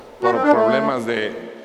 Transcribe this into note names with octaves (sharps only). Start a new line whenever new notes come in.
F#4
C4
D4
A3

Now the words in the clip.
por problemas de,